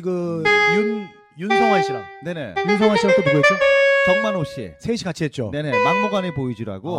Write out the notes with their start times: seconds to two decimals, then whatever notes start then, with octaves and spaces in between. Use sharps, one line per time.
0.45 G#4
1.50 G4
2.56 G4
2.69 G#4
2.82 A4
2.95 A#4
3.08 C5
3.26 C#5
3.44 D5
3.61 C#5
5.73 B4